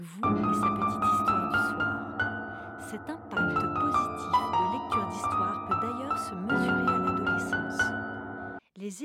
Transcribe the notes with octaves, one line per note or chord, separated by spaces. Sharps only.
A#1 A2 F3 G#3 D6
D#6
D6
D6
D#6
E6
F6
F6
F#6
F2 D3 F3 F6
E6
D#6
D6
B5
A#5
D6
D6
D#6
E6
E6
C#2 C#3 F#3 B3 F6
F6
E6
E6
F6
F#6
F#6